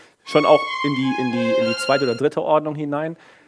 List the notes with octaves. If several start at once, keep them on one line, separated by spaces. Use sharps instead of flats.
C#6
C6
G#5
C5
F6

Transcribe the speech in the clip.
schon auch in die, in, die, in die zweite oder dritte Ordnung hinein